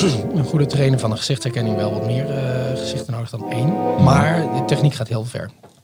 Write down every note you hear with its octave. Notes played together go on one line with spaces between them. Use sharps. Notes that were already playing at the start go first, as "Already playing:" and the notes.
Already playing: E2 C3 D#3 F#3 A#3
E4
F4
F2 C#3 F3 A3 F#4
A2 F3 G#3 B3 D#4 G4
B4
A#4
A4
F4
F#4